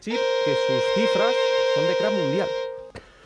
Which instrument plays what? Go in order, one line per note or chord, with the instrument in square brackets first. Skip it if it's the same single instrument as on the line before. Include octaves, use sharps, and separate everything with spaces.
[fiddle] A#4 C5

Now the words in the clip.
Chip que sus cifras son de crack mundial.